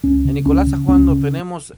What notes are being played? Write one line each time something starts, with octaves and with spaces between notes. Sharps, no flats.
C#2 C#4
C#3
C#2 C#4
C#3
C#2 C#4
C#3